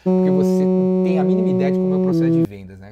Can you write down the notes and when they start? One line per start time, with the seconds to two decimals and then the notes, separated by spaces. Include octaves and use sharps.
0.07 F#3
2.12 E3